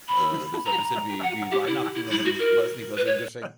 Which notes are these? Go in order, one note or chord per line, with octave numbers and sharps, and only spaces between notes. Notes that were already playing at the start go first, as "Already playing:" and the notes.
B5
A#5
F#5
G4
E4
E4
E4
F#4
A#4
B4
C#5